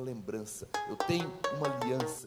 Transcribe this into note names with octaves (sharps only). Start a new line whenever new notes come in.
G#4
G4
F#3
C#5
C#4
A4
D#3